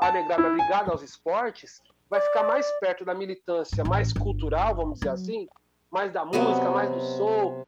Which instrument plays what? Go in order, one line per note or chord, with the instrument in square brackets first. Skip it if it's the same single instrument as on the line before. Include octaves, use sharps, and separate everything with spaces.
[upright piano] A5
E4
G#5
[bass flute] D5
[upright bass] G#2
A1
G1
F#3
[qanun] C3 F#3 B3 D#5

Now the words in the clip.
a negrada ligada aos esportes, vai ficar mais perto da militância mais cultural, vamos dizer assim, mais da música, mais do soul